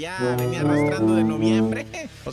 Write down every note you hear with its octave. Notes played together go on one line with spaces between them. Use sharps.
B2
A2 D3
A2
A2